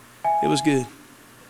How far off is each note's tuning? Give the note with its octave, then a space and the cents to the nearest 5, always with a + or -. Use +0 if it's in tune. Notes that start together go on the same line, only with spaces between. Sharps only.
E5 -5 G#5 +0